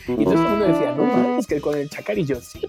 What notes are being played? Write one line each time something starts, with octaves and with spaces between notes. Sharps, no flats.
B2
A2
F#2
E3 E4
E3 D4
D3 B3
B2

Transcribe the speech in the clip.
Y entonces todo el mundo decía, no mames, que con el chacal y yo, sí,